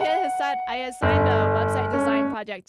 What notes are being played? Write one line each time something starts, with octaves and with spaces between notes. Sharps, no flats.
F#5
G1
C#4